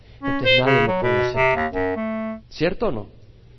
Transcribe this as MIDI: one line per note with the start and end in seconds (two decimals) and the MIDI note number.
0.23 0.39 61
0.45 0.58 72
0.65 0.85 49
0.88 0.99 54
1.02 1.29 47
1.36 1.53 48
1.56 1.67 39
1.72 1.93 42
1.96 2.34 57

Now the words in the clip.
Entonces nadie lo puede hacer por ti. ¿Cierto o no?